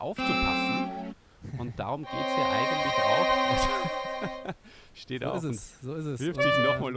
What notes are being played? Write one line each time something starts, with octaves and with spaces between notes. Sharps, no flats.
F#3 A3 C4 C#4 G5 D6 E6
C4 C#5 D#5 G5 C6 A#6
D5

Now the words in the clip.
aufzupassen. Und darum geht es hier eigentlich auch. Steht So auf ist und es, so ist es. wirft Und, sich nochmal ähm,